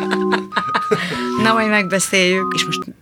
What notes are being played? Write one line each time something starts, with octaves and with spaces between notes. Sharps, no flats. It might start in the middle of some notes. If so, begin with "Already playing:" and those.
Already playing: G3 D#4 F#4 C6
D#6
B3 F#4 E6
C6
D#6
E6
C6
F#3 C4 F#4 D#6